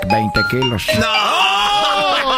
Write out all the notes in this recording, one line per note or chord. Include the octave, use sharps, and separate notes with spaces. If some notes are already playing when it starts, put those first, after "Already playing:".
Already playing: D5
G#5
F6
A#5
D#5
G5
A#5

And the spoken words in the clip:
20 kilos. ¡No!